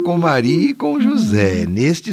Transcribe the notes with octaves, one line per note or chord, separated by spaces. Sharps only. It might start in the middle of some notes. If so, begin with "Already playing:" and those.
Already playing: F4
F4
D4
A3
A3
G#3
F#3
G#3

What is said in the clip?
com Maria e com José. Neste